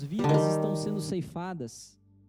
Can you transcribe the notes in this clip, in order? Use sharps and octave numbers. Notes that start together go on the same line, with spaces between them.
G3
D3
D#3
G3